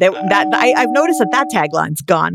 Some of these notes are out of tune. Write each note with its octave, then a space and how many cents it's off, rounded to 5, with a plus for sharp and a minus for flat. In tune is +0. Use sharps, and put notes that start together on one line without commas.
D#4 +0 D5 +0 F#5 +25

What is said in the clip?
They, that I, I've noticed that that tagline's gone.